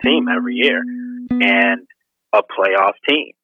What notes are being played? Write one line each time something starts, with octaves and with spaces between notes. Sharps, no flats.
B3
B3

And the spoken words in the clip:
team every year and a playoff team.